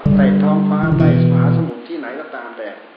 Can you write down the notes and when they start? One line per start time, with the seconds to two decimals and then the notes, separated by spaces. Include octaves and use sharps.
0.06 D3 G3
0.83 E3
0.92 D3
1.00 B2 E3